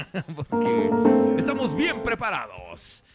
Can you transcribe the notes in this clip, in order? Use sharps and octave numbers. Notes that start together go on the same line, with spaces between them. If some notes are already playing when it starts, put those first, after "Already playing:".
A#3
A#3
A3
A#3
A3 C4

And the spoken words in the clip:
Porque estamos bien preparados.